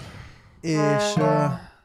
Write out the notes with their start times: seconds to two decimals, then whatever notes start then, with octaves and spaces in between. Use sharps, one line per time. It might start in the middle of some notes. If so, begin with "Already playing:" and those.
0.75 G#3
1.17 F3 A3 C#5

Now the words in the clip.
és ö,